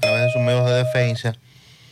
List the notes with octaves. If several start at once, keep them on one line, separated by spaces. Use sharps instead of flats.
D#5